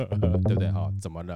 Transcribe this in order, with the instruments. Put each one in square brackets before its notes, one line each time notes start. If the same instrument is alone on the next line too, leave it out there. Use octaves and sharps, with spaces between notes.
[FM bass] G#2
F2
F#2
A2
G2